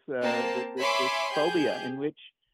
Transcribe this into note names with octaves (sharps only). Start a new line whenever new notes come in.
A#3 C4 A5
C#5 E5 G#5 B5 C6 D6
G4 G#4 G6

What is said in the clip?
uh, this this phobia in which